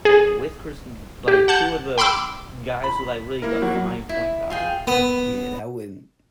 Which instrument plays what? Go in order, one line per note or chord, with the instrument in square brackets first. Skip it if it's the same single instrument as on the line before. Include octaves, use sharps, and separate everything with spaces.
[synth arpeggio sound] G#4
G4
F#5 A5 G6
G5 B5 C6 D6 E6
[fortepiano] B5
[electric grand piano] A#3 E4 A#4
[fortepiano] F#3
[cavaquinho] E4
F4 G#4 G5
[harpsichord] B3